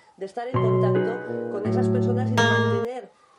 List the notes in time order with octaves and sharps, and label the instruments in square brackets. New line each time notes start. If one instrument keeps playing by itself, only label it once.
[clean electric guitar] B2 C6 [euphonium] F#3
[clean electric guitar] D#4 G#4 B4
[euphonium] A#2
[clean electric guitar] A2 [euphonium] F#3
[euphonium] G#3 [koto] A#3